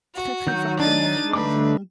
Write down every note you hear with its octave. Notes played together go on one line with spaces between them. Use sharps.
F#4
D#3 F#3 G6
D4 D#4 A6 D#7
D3 A3 B4 D6